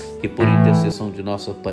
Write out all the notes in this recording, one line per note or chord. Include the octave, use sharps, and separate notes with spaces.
A2 E3